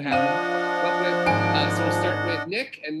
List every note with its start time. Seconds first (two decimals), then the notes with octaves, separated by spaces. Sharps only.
0.11 F3 D4 D#5 F5 F#5 D#7
1.26 G#1 G#5 D7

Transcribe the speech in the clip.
happens, what you come up with. Uh, so we'll start with Nick. And